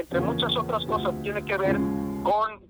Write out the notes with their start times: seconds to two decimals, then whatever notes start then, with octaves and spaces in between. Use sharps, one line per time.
0.11 E2 C#3 F3 A#3 C#4
0.87 D2 C3 F3
1.64 D#2 C#3 F3 G#3 C#4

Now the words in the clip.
entre muchas otras cosas tiene que ver con